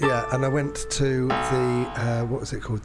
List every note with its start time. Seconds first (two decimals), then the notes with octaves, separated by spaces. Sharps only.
0.03 A4 A5 D6
1.30 B1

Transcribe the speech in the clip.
Yeah, and I went to the uh, what was it called?